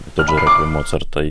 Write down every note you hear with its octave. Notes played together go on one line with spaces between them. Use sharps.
F6
B5
C7
D6